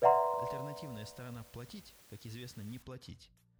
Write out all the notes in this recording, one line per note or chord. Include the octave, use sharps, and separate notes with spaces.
B4 D5 E5 F#5 A#5 C6